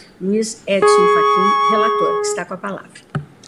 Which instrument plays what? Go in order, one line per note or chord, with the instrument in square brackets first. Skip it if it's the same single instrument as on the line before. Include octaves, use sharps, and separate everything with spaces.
[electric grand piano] G#4 [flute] C#6